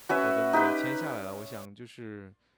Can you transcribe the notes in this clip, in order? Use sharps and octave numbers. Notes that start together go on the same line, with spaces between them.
C#4 F#4 B4 E5
D#4 G4 B4